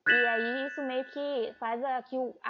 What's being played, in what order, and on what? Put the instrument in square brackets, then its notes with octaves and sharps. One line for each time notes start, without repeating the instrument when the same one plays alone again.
[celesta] F#6 G#6 A6 B6 E7 F#7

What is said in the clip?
E aí, isso meio que faz a, que o